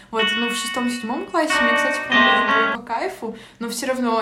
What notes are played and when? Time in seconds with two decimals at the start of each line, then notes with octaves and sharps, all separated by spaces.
0.19 F#4
1.50 D4 D#4 F#4
2.12 G#3 A3 C4 G4 D#5
2.48 A3 C#4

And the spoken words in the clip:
Вот, ну, в шестом-седьмом классе мне, кстати, прям даже было по кайфу, но все равно